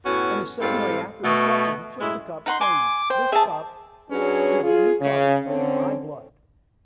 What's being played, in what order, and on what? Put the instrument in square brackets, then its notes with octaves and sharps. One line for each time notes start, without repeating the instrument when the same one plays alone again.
[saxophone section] A2 B3 C#4 F#4
A2 G3 G#3 C4 A4 F5
B2 A3
F#2 A2 G#3 E4
[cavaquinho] D#4 F#5 C6
[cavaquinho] G#5 C6 [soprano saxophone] D6
[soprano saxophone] C5 [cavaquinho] G5
[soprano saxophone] G#4 [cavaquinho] E5 A5
[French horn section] F#3 C#4 D4 G#4 B4 C#5
F4 G#4
C#3
D3 C4 C#4